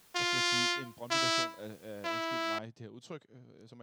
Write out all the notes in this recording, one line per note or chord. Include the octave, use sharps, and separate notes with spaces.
F4
E4
E4